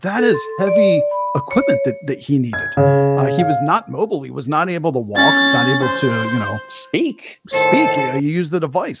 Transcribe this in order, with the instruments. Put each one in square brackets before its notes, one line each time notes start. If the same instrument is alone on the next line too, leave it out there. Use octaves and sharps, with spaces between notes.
[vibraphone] A4
C6
D5
B5
C#5
[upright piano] G#6
C#3
F5
[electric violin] C#4 A6
C5
[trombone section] A2 D#3 C5 [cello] A4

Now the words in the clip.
that is heavy equipment that, that he needed. Uh, he was not mobile. He was not able to walk, not able to, you know, Speak. speak. You use the device.